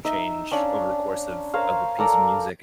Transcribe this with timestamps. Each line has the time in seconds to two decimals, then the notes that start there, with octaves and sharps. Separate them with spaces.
0.05 D#4 E5
0.51 C#4 D4 F5
1.54 A#4 C5 C#5 F5
1.99 A4 A#4 D5 A#5